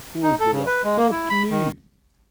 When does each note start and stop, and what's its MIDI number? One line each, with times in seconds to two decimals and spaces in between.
0.23 0.35 63
0.40 0.51 69
0.52 0.63 49
0.66 0.82 71
0.84 0.97 56
0.97 1.07 58
1.11 1.29 64
1.30 1.43 83
1.50 1.68 51